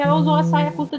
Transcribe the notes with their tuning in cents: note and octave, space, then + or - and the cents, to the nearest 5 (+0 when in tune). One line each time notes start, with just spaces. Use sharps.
E3 +25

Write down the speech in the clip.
ela usou a saia curta